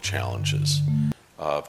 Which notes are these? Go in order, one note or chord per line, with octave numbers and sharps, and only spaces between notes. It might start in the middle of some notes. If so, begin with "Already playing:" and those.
G2
G2
D3
D3
D3
A3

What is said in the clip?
challenges of